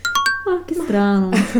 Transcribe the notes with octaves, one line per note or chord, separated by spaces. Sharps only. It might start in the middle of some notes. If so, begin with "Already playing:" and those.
F6
C#6
G6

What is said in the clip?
Ah, che strano.